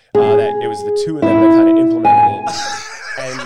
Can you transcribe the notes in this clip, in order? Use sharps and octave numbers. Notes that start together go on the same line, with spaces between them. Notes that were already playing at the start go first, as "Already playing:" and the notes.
G#4
E4
G#5